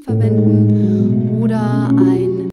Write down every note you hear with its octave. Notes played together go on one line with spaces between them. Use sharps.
A2
G#3
D#4
A2
G#3
F#3
B2
A3
A3
A3
B2
C#4
C#4
F#4
F#4
F#3